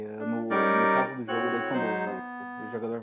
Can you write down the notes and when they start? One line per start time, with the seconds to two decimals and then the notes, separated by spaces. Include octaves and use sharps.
0.19 D4
0.50 G3 C#4 D#4 A#4 D5
1.28 A2 C4 F#4 C#5 F#6
1.74 F#3 D#4 C5
2.06 B3